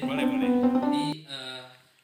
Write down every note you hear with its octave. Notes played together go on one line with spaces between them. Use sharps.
C4
D4
C4
B3
C4
C4
D4